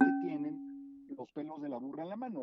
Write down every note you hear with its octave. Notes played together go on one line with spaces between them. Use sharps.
C#4